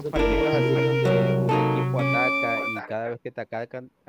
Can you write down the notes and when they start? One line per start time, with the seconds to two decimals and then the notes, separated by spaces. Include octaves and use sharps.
0.16 F#1 D4 E4 A#4
0.53 C3
1.05 C2 F#3
1.49 F#3 A#3 D#4 A4
1.99 C#4 D6